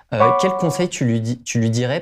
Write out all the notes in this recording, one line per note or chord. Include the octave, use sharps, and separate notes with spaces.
C#5 F#5 B5 C#6 D6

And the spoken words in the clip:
Quel conseil tu lui, tu lui dirais?